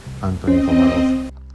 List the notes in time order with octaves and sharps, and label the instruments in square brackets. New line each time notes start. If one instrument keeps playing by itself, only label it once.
[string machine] C4 D#5 [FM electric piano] C#4 C5